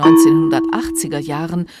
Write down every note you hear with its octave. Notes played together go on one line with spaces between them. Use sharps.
E4 C#6